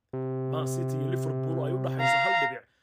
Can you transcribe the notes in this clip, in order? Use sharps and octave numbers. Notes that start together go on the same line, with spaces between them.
C3
F5 A#5